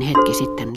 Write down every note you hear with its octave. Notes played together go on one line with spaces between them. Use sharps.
D4 F#4 A4 C5 C6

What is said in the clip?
hetki sitten